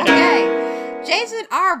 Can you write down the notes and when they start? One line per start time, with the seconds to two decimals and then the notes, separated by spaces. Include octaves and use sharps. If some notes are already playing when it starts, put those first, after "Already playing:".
0.07 G#3 B3 C#4 E4 A#4